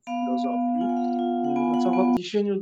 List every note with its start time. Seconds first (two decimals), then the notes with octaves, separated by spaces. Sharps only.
0.07 B3 F5
0.44 B3
0.81 F4 G#5
0.89 F#5
0.97 F5
1.04 F#5
1.19 F4
1.44 F#5
1.56 B3 G#5
1.74 F#5
1.81 G#5
1.93 B3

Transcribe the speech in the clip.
w filozofii, co w odniesieniu